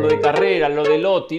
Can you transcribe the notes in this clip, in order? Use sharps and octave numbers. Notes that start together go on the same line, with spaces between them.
A#4
A4
G4 A#4
A4 C#5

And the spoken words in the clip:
lo de carrera, lo de Lotti,